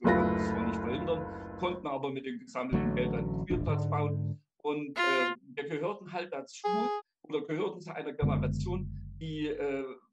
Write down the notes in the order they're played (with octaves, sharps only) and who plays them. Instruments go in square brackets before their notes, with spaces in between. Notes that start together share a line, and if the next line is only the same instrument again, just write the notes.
[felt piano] F#1 D2 A3 F4 B4 A#6
[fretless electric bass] A1 D3 F#3 A3
D#1 A1 D4
G#2 D3
[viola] F4
[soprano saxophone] G#4
[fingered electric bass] F#1 D3 G#3 B3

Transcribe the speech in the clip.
Wir konnten es zwar nicht verhindern, konnten aber mit dem gesammelten Geld einen Spielplatz bauen. Und äh, wir gehörten halt dazu oder gehörten zu einer Generation, die äh,